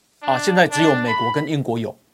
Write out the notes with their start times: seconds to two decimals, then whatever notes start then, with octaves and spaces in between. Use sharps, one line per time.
0.22 D4
0.71 D4
1.08 B5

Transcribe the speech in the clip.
啊，现在只有美国跟英国有。